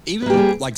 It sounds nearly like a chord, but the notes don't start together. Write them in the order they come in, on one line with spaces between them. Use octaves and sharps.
B4 A#3 G4 G3 G#4